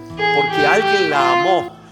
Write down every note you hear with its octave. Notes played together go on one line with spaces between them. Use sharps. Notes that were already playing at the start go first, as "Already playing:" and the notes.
G#4
G4
G4
F4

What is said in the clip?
porque alguien la amó,